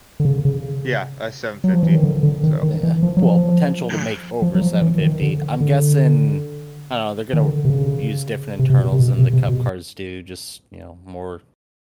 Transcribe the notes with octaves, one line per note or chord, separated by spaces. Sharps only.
D3
C#3
C#3
F#3
F3
E3
D#3
D3
D3
D#3
D#3
E3
F3
F#3
F3
F3
F#3
F3
E3
D#3
D3
D3
D#3
D3
C3
C#3
C3
C3
B2
C3
B2
C3
C3
B2